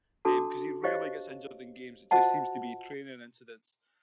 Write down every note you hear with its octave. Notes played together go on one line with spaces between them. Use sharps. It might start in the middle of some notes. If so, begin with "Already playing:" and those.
D4 F#4 A4 A5 D6
G4 C5 C#5 D#5 F5
F4 F#4 C5 D#5 F#5 A5